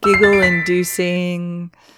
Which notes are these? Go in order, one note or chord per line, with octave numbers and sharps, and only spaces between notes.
E6
C7
A6
D7
B6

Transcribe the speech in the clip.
giggle inducing,